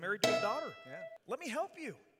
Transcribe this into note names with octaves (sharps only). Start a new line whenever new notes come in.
E5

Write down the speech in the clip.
married to his daughter. Yeah. Let me help you.